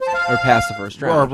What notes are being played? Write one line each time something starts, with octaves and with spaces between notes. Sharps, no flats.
C5
A5
F5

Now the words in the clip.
or past the first Or, round.